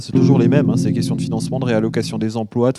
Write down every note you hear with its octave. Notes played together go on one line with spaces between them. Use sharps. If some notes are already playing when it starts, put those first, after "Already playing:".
A1 C3 F3